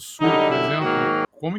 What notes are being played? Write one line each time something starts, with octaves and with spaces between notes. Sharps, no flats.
F#2 D3 G3 D#4
E4
G#2 D#3 F#3 A#3 F#4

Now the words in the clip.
Sul, por exemplo, como